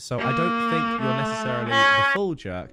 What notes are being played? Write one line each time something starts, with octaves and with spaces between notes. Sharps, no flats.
A#3
A3
C#4